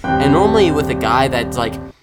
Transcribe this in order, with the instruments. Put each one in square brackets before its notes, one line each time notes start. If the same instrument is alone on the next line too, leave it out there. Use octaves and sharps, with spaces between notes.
[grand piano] D#1 G2 C4 G5 F#6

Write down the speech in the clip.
And normally with a guy that's like